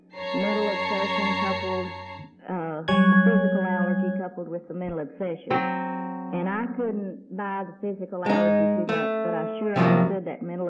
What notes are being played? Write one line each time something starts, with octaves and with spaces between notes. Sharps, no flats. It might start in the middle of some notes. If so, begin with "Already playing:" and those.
F#2 C#5 A5 A#5 C7
F#3 G3 C#5 G#5 F#6 G#6
F#3 C4
G#3 D#4
A3
C3 F3 F#3 A#3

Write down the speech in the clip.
mental obsession coupled, uh, a physical allergy coupled with the mental obsession. And I couldn't buy the physical allergy too much, but I sure understood that mental